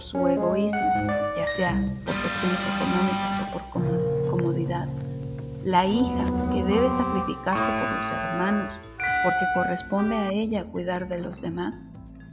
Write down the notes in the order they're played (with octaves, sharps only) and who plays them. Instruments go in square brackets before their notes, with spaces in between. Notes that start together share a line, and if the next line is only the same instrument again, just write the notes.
[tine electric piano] C#4
G#3
F#5
G#2
D5
A#6
C2
[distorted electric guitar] G3 F4
[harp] A#1 C#3
[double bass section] F1 D#2 F#3 [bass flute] B3
[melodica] C4 G4
[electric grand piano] A2 C#6
[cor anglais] F#5 [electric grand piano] B6 D7
[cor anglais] G4